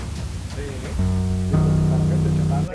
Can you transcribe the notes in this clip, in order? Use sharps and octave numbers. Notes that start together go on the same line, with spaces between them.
F#2
F#2 D#3